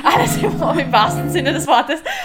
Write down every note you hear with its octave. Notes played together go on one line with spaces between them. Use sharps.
E1 E2 D3 A3 F5
E5
D2 D3 F3 F5